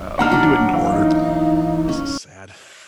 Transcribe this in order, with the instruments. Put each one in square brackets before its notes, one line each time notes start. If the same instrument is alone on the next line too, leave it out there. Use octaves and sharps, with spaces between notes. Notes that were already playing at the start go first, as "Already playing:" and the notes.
[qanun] A#3 D4 D#4 [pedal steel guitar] F#5 A#5 F6
[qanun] F#3 D5
[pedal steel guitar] E3 F5
[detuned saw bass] D#4
[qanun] C#4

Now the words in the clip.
You can Um, do it in order. This is sad.